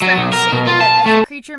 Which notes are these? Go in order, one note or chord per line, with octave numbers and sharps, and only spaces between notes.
F#3
B1
A#4
B2
F4
A5
A3